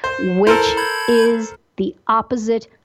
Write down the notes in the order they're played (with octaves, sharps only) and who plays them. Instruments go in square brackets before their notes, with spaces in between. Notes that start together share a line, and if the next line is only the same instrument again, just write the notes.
[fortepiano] C5
[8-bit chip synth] E4 [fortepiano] A4 A#4 C5
[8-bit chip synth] B5 G6 G#6